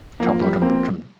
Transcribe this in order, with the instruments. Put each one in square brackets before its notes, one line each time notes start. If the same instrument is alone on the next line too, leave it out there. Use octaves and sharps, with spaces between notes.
[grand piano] F3 [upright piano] A#3
[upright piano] G3
[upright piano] A#3 [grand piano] C4